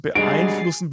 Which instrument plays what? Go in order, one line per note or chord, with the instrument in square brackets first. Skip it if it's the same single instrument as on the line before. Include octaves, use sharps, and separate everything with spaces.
[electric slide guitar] G3 D4 F#4 [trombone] G#3 [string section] G#4 A6 C7 [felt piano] D7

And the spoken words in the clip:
beeinflussen,